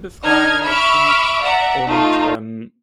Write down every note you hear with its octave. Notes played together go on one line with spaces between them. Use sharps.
D4 D#4 F6 G#6
E5 B5 C#6 D6 E6 F6
D5 E5 F#5 A#5
A3 D#4 F4